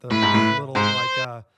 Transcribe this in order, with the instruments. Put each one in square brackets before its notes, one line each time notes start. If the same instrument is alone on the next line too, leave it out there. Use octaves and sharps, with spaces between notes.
[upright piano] A2 [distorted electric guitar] B4
[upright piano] G#2
A2
[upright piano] G#2 [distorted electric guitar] C5